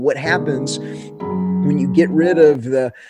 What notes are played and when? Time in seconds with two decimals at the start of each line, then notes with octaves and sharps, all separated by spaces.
0.25 D3 D#3 G#3 A#3 B3 D4
1.20 F#2 F#3 G#4 A#5 B5
2.19 C#4 D#4 F#4 C5 F#5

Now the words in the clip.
What happens when you get rid of the